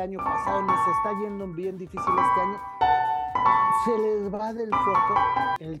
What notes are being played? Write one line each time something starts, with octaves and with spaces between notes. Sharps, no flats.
D6
A5 C#6
G5 B5
A5 C#6
D6
C#6
G5 B5
F#5 A5
B5
A5 C#6
B5 D6
A5 C#6
G5 B5
G5 B5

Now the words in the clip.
año pasado, nos está yendo bien difícil este año, se les va del foco el